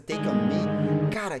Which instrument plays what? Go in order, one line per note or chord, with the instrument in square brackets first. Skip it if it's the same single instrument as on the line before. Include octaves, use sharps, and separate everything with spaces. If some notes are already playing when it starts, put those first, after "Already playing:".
[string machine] G2 D3 D#3 [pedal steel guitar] G#3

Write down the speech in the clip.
Take On Me, cara,